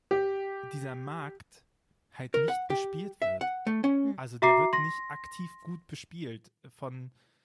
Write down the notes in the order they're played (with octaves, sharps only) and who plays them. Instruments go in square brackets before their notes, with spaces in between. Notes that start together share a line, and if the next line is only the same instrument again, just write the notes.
[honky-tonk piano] G4
[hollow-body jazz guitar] A#4
F#5
G4
E5
F#5
A3
C#4
[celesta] F#4 E5 A#5 D6 C7
C6 A#6